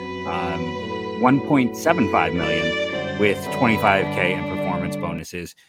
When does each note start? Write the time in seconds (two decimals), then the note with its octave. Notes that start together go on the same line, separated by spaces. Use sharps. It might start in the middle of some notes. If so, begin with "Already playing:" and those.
Already playing: F#2 F#3 C4 F#4 B4
0.25 F#2 F#3 C4 F#4
0.79 A2 F#3 A3
1.32 A2 F#3 A3
1.84 F#2 F#3 A3 E4 A4 B4
2.38 F#2 F#3 A3 E4 A4 D5
2.92 F#2 D3 G3 C5
3.45 F#2 D3 G3 B4
3.98 G2 D3 G3 D4
4.53 G2 D3 G3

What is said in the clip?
um 1.75 million with 25k and performance bonuses.